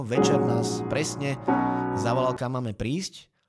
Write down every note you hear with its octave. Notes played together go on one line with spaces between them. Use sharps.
A#1 G#2 F#3 C#4 G#4
B1 B2 F#3 C#4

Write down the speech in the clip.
Večer nás presne zavolal, kam máme prísť.